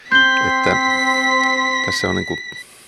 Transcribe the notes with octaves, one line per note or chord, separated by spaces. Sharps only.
C4 C6 G6 B6 G7